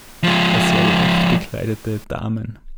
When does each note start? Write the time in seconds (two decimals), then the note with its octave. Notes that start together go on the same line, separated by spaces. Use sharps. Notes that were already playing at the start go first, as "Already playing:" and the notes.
0.24 F3 G#3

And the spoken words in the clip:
sehr leicht bekleidete Damen